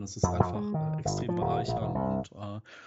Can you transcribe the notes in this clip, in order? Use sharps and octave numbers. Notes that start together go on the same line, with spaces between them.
F2
F2
G#3
D#3
G1
F3
D#1
A#1
E1
C2